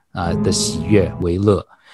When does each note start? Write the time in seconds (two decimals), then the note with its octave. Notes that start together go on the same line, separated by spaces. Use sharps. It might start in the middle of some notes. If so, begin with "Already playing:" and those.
0.20 A1 D#2 C3 G#3 A3
0.67 A#1 A#2 E3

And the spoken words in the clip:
啊的喜悦为乐，